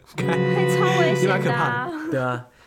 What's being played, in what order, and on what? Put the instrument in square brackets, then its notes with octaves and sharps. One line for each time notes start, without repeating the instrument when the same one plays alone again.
[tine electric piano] C#3 F#3 [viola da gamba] F3 F#4 B4